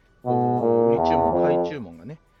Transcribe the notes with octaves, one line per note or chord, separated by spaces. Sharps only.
B2
A#2
E2
F2